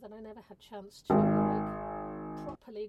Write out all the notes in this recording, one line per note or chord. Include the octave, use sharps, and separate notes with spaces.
G#1